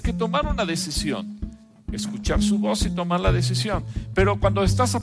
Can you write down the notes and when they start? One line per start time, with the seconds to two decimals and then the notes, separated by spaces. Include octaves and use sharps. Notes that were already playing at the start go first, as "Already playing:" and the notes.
0.04 F3
0.43 G3
0.50 F#3
0.97 G#3
1.42 A3
1.88 G#3
2.26 G3
2.35 G#3
2.81 F3
3.27 B2
3.73 A2
3.96 A2
4.19 G#2
4.42 G#2
4.66 G2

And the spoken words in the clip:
que tomar una decisión, escuchar su voz y tomar la decisión. Pero cuando estás a